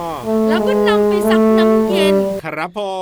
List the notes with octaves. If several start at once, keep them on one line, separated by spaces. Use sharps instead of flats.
A3
G#3
A3
G3